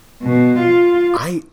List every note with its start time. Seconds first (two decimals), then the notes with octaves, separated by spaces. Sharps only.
0.22 B2
0.59 F4